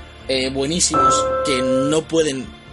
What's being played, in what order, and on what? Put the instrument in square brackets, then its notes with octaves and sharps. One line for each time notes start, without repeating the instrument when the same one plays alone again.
[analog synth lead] C5 [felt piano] E6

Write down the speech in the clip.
eh, buenísimos que no pueden